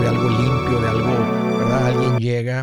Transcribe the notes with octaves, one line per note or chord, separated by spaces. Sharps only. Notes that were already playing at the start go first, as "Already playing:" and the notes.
Already playing: E2 D3 F#3 C#6 E6
D6
B2 F#3 A3
D6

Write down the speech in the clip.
de algo limpio, de algo, ¿verdad? Alguien llega,